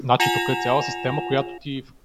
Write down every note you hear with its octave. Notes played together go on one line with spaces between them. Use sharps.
F4 F#5 G#5 A#6 E7 F7